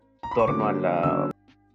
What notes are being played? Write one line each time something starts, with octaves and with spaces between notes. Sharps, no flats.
A#5
B5
C#6
D3 F#3 A#3 C#4 D6
D3 F#3 A#3 C#4 E6